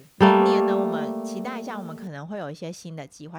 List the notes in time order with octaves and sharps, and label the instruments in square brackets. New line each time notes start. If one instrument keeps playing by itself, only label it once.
[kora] G3 A3 A#3